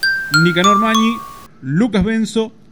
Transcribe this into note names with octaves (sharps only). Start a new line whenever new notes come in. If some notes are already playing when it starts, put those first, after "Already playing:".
G6
F6
D6
C#6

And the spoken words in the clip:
Nicanor Magni, Lucas Benzo,